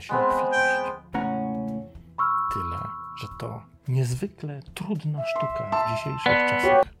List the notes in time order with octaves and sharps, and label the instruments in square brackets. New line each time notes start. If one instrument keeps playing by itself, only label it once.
[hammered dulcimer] G#3 B3 C4
[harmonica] G5
[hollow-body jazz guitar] C#2 A2 C#4 F#5 A#5
[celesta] B5 C#6 E6 F6
[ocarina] E5
[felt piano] C6
A5 C6 E6
[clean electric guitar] B3 [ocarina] D5
[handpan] F#4 G4 [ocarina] C#5